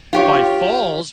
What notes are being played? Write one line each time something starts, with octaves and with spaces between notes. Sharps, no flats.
F4 G4 C#5